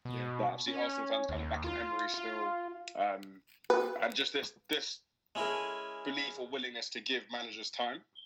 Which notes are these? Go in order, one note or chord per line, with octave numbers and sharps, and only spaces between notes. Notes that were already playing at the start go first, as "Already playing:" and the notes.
B2
C#4
D#2
F4
F4
B4
G#3 C#4 E4 G#4 A#4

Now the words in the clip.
Yeah. Like I've seen Arsenal fans kind of back in Emery still, um, and just this this belief or willingness to give managers time.